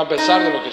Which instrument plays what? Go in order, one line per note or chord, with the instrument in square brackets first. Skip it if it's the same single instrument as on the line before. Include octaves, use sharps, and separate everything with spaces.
[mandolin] D#4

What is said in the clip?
a pesar de lo que